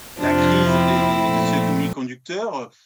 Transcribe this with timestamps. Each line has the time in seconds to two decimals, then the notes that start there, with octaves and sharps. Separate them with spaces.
0.20 F2 C3 F3 D4
0.71 C4 E4
1.21 A#2 F3 A3